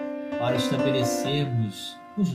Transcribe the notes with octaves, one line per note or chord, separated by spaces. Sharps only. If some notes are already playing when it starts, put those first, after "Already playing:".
Already playing: C4 D4
D4
B3
C4
D4
F4
F4